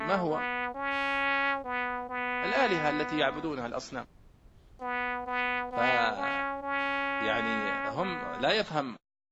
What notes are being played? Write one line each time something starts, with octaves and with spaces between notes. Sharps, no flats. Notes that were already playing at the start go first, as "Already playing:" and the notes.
Already playing: A3
B3
C#4
B3
B3
B3
B3
B3
C#4
C#4
B3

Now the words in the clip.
ما هو؟ الآلهة التي يعبدونها الأصنام. ف يعني هم لا يفهم